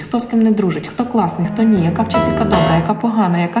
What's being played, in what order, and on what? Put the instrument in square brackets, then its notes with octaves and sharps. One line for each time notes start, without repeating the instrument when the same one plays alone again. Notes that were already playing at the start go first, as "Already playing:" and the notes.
[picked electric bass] G#3
F#2 F3 F#3
[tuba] D#2 [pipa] E4 [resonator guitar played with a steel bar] E5
[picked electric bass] D2 [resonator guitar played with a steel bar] A#2 A#3 [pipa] A3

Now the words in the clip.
хто з ким не дружить, хто класний, хто ні, яка вчителька добра, яка погана, яка